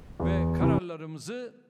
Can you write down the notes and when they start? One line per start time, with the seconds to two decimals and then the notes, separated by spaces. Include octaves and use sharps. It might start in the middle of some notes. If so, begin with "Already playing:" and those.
0.20 E2
0.61 C3 E3